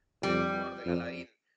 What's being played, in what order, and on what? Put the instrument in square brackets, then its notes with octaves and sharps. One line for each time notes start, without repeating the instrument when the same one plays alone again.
[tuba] F2 [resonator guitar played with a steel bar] G3
[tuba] F2